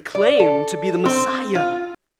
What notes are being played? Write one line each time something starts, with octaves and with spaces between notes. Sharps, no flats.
D5
A4
C4
F4